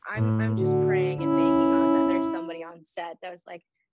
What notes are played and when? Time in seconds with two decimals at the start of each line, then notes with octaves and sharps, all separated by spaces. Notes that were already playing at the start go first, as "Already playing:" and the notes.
0.16 A2
0.59 D3 F#4
1.22 C#4 E4